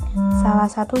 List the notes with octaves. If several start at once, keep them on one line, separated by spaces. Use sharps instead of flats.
G3